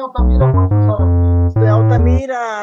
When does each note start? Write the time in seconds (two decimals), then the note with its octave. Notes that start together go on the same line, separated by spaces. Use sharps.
0.18 B1
0.41 C3
0.54 F#2
0.71 G#2
0.99 F2
1.56 A2
1.98 E2